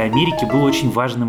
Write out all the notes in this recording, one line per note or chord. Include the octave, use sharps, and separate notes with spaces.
E4 A#5
A#5
D#5
G#5
G#4 E5
E4